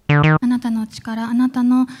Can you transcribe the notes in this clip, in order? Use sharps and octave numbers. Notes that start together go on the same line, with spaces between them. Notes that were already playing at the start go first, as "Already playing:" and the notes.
D3
D#3